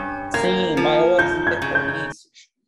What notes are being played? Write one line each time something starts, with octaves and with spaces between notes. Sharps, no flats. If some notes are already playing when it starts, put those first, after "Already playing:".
Already playing: G2 C#4
A#3 G#6
F3
D#4 G6
G#6
C#3
G6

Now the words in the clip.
sem maiores intercorrências.